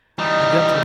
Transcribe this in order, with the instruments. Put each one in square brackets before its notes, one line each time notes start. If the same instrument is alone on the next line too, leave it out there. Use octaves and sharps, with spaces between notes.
[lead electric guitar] E3 G3 [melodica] D#4